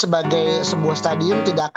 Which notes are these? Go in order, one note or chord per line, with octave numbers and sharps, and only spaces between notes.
G#2 F#4
F#3
G#2
G#2
G#2
D#3 C#4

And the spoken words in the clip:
sebagai sebuah stadium tidak